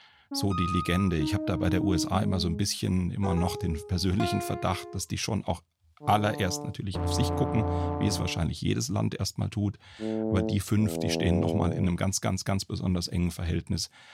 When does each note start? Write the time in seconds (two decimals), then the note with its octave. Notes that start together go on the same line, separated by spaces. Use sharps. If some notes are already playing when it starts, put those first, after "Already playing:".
0.31 C#4
0.50 D#6
1.19 D#4
2.12 G#3
3.23 G4 B4
3.37 G#4
4.20 F4
6.02 D3
6.95 F2 D3
10.01 A2
10.77 E2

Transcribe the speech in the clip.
So die Legende. Ich habe da bei der USA immer so ein bisschen immer noch den persönlichen Verdacht, dass die schon auch allererst natürlich auf sich gucken, wie es wahrscheinlich jedes Land erstmal tut. Aber die fünf, die stehen nochmal in einem ganz, ganz, ganz besonders engen Verhältnis,